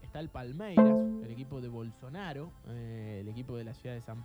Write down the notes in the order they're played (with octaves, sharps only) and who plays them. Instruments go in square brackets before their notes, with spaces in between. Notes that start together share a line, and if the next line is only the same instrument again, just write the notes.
[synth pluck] A3 C5